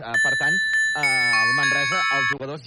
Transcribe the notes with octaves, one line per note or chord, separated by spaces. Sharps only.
A6
A6
A6
C#7
C#6
G#6
E6